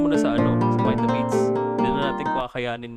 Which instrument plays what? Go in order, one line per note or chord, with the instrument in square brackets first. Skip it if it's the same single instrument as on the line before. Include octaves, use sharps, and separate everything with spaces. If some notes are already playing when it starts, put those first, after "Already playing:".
Already playing: [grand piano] D4
[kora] A3
[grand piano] A#2 [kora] F3
[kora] G3
G3
[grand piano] A#2 [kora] A3
[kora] A#3
C4
[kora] A3 [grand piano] G4
[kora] A#3
[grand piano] G3 [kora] A#3
[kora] F4
D#4